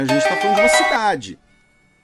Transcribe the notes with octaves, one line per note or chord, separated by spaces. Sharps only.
D#4 A5
G4
G4
D#4
F#4 B5